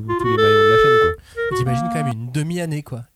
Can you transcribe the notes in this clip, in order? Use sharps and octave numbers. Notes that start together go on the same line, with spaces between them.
F4
F4
F#4
A4
A#4
F#4
A#3